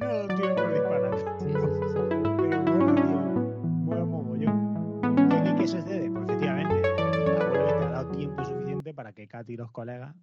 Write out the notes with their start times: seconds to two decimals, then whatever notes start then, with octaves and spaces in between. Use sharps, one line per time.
0.01 A2 D5
0.29 F#3 D5
0.43 C#5
0.57 A2 B4
0.85 F#3
1.12 F#2 A4
1.27 G#4
1.41 D3 F#3
1.55 B4
1.68 F#2
1.82 B4
1.96 D3 F#3 G#4
2.11 E4
2.24 G#2 E4
2.39 F#4
2.52 F#3 F#4
2.67 E4
2.80 G#2 C#4
2.88 D4
2.97 C#4
3.08 F#3
3.36 A2 B3
3.64 E3
3.91 A2 A3
4.20 E3
4.47 A2 G#3
4.75 E3
5.03 A2 B3
5.17 C#4
5.31 E3 D4
5.46 D4
5.59 A2 E4
5.87 F#3
6.15 A2 F#4
6.29 G#4
6.42 F#3 G#4
6.65 G#4
6.70 F#2 A4
6.84 C#5
6.98 E3 D5
7.13 D5
7.26 F#2 C#5
7.41 B4
7.54 E3 G#4
7.69 A4
7.82 E2 G#4
8.10 C#3 F#3
8.38 E2 F#4